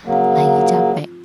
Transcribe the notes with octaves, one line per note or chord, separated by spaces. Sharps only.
C#3 F#3 A#3